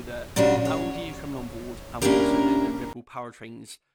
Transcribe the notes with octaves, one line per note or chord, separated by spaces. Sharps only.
A#2 G3 C#4 D4 F#4
C#5
A#3 C#4 D4 E4 G4 A#4